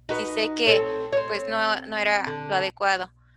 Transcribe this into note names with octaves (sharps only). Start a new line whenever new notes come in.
D#4 F#4 B4
C4 A4 C#5
C4 C#5
D3